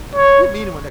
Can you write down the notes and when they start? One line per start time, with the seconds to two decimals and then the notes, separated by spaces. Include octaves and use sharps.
0.15 C#5